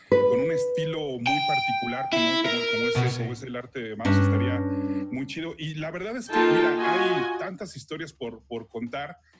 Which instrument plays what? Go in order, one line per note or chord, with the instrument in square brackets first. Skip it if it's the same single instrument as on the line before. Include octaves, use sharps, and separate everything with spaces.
[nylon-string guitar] B4
[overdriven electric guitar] G5
E4
A#4
B2
[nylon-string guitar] G2 C#4 D4
[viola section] A#3 D#4 F4 A4 G5 A5
F4 F#4 D#5 G#5